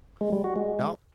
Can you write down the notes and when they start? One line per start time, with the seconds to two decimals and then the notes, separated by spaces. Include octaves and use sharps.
0.21 G#3
0.33 G3
0.44 F#4
0.56 G#3